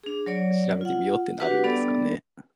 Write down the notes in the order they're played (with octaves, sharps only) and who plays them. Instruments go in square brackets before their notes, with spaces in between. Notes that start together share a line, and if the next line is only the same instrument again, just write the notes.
[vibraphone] D4 G#4
F#3 C#5 D5
F4 F#5
D4 F#4 G4 B4 F#5
G3 B3 D4 A4 D5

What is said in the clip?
調べてみようってなるんですかね。